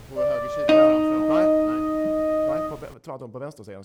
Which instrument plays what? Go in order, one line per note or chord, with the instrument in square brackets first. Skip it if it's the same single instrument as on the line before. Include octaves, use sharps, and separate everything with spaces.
[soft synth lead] D5
[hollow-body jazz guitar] D#4 [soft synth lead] D#5